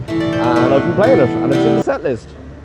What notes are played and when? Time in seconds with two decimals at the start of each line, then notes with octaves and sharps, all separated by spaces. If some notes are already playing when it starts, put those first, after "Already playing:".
0.08 E3 A3 E5
0.20 D5
0.33 C5
0.44 B4
0.56 B2 F#3 A3 B4
1.03 E3 B3 A4
1.52 C3 G3 B3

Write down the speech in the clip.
and I've been playing it, and it's in the set list.